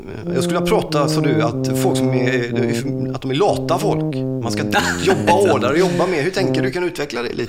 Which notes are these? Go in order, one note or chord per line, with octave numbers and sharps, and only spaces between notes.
F3
D#3
C3
A#2
C3
C3
D#3
C3
G#2
F2
G#2
G#2
F3
C3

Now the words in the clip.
Jag skulle ha pratat, sa du, att folk som är, att de är lata folk. Man ska jobba hårdare och jobba mer. Hur tänker du? Kan du utveckla det lite?